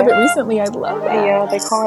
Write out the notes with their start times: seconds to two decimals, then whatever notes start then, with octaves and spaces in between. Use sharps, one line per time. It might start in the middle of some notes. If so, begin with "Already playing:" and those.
Already playing: G2 D#3 G#3
0.09 F5
0.85 D#3 G#3 D4 G4 A#4 F5
1.01 D#5
1.08 F5
1.15 D#5
1.31 F5
1.46 F5